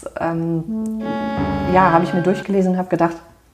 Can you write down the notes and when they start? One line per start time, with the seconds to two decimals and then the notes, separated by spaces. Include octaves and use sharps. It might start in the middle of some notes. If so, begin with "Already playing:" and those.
0.68 A3
1.02 C#4
1.37 F#1 D2 G3
1.80 D3 G6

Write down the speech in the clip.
ähm, ja, habe ich mir durchgelesen und habe gedacht,